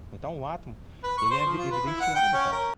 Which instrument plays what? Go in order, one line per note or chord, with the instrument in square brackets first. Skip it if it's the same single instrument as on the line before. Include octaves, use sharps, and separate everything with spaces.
[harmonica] B4
C#6
C5
F3
F4
B4
E4
F#5
G5
C#4
A#4